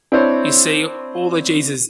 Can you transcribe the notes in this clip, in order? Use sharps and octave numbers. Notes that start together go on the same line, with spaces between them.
C4 D4 E4 C5 C#5